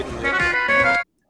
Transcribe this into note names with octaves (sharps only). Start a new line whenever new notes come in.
C#4
F#4
F4
B4
C#5
F5